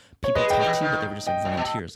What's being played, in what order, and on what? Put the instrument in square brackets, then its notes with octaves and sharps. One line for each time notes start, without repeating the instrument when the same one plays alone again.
[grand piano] C#5
[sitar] G#3 [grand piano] B4 D#5
[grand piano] D#5 G5
[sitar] G3
E3
D#3
[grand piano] D#5 G5
[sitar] A#2
B2